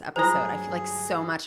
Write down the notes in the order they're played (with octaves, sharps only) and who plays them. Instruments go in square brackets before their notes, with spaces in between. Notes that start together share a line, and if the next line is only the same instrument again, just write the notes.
[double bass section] D2 G2 F#3 [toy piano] F4 C5 [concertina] G#4 [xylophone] A#5 D#6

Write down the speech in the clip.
episode i feel like so much